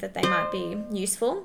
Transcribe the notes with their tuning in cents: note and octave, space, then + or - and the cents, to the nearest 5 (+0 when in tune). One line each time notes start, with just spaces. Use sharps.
C5 +0 D#5 -45